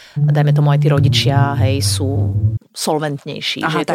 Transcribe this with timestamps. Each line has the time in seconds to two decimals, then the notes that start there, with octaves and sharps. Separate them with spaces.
0.16 D3
0.97 A2
1.01 A#2
1.25 C3
1.30 A#2
1.58 G2
2.15 G2
2.35 A2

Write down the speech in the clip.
dajme tomu aj tí rodičia, hej, sú solventnejší, Aha, že je tak.